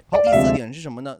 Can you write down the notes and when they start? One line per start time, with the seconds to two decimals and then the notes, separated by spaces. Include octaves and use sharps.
0.13 D5
0.27 F5
0.32 D2 C3 F3 G#3 C4 E5